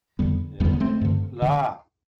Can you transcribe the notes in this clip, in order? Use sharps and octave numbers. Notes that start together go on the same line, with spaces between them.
F2 D3 G3 B3
E2 D3 G3 B3
B3
A3 C4
G2 D3
D3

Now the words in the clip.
É, lá,